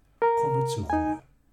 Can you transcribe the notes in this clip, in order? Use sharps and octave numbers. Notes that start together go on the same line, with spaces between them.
A#4 A#5
D#4 G#5